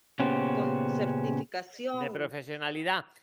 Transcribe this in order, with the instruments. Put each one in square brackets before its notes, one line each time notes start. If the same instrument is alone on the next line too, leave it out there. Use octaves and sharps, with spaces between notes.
[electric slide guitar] A#2 C#3 B3 C#4 G4 C5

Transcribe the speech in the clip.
con De certificación. profesionalidad.